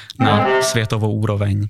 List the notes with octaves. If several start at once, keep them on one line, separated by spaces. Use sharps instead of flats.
C4
D3
G#3
C4
C3